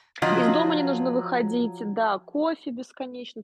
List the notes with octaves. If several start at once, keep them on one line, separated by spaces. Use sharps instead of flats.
F3 F#3 F4 D#5 A#5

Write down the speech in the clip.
Из дома не нужно выходить, да, кофе бесконечно.